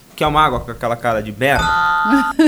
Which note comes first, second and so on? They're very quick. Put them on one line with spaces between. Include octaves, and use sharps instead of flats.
F#6 A5 D#6 F6